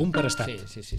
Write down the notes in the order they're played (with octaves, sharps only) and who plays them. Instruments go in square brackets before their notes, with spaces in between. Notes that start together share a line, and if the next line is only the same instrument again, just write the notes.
[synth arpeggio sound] D4 A#5 [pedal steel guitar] F6